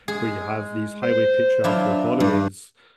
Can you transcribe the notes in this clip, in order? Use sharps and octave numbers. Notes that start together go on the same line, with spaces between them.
G#3 G#4
C5
F#3 D4 E4 F4
G2 G4